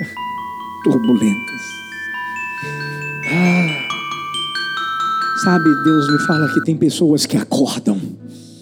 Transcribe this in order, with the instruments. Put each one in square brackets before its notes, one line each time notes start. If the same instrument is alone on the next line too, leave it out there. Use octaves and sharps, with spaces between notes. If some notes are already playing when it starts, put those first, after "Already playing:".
Already playing: [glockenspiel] B6
B5
C#6
C#6
G6
F#7
D7
G6
G7
A6
B5
E7
G6
G6
E7
C#7
D7
F#7
D6
D6
G7
G6
E6
E6
G6
G6
E6
E6
F#6
F#6